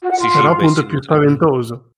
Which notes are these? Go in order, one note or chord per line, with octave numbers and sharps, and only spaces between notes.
F#4
F#5
F4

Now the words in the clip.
Si Però appunto è più spaventoso.